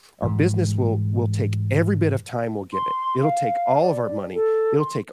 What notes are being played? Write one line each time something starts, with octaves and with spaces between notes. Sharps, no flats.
G#2 E3 G3
C6
F5
D5
A4
C6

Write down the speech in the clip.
Our business will will take every bit of time we'll give it. It'll take all of our money. It'll take